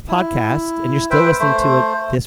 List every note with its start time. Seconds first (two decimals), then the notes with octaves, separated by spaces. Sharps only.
0.09 E4
1.11 B4 C5 E5 G5
1.39 A3 C5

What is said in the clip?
podcast and you're still listening to it this